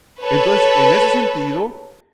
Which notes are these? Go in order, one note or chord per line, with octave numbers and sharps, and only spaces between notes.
A4 B4 C#5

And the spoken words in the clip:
Entonces, en ese sentido,